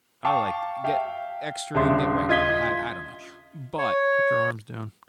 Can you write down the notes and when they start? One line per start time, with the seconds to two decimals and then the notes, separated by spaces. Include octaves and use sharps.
0.25 F5 G5 A5 C#6 D6
0.84 E5 F5 G5
1.75 D#1 C#3 D4 E5 C6
2.29 F4 D#5 G#6 B6 G7
3.78 C#5